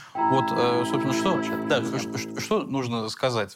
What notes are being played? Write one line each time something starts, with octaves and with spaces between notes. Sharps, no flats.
A1 E4 G5 A#5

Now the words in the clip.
Вот, э, собственно, что, да, что, что нужно сказать?